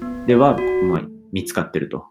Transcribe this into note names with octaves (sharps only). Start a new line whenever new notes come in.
B3
D5
F#4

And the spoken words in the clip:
では、まあ、見つかってると。